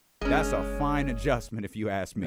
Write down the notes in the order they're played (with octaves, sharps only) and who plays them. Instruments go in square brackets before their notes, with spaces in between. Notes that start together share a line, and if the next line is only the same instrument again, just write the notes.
[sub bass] F#1 [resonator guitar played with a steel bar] G#3 C#4